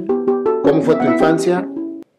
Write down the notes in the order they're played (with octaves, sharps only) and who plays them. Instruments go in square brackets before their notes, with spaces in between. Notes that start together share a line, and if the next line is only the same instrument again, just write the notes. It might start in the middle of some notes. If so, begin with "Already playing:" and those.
Already playing: [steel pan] E4
B3 G4
B3 G4
F#4 A4
C#4 F#4 C#5
B3
E5
B3 F#5
E4 E5
C#4 G4 G5
G4
C#4
E4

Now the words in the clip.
¿Cómo fue tu infancia?